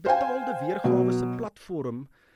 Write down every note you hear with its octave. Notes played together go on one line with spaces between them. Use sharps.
C5 F5 G5 G#5
B2 F#3